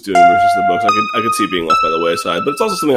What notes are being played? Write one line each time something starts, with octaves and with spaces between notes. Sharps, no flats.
F5
D#6
E6